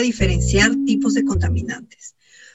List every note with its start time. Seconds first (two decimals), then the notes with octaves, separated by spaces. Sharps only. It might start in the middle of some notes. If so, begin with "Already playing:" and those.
0.21 B1
0.62 C#4
1.34 F2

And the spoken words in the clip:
diferenciar tipos de contaminantes.